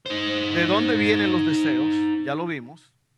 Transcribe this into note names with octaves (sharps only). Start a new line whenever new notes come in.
D#4 C5